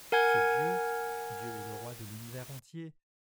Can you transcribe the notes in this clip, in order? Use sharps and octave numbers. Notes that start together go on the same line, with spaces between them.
A#4 F#5 G#5 G#6